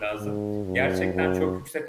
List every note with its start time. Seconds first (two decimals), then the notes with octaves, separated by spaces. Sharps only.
0.18 G#2
0.66 F#2
1.13 F#2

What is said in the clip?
lazım. Gerçekten çok yüksek